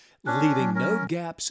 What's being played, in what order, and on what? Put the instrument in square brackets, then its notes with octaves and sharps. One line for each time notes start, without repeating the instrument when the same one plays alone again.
[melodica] C#4 D4 [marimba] F#6
[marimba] F#3
[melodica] C#4 A#4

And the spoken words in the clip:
leaving no gaps